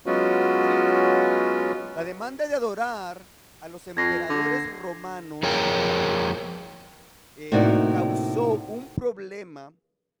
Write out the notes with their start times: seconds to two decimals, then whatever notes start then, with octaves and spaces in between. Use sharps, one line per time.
0.06 F#3 G#3 B3 C#4 F4 F#4
3.97 F2 G#6 A#6 C7
4.30 D3
5.43 F2 G#4 A#4 C#5 G5
7.52 A2 C3 A#3 D4 D#4 F#4